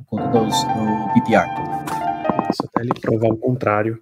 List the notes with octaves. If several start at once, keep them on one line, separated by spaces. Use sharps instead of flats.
F1 D#2 D3 A3 C4 F5
G5
A5
G5
A5
A5
G5
D#2 D3 F3 A5
G5
A5
F5
G5
D#5